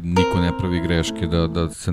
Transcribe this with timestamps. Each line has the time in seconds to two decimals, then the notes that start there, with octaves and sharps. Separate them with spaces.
0.16 C4 A#4
0.47 C4
0.77 E4
1.07 A3
1.38 E3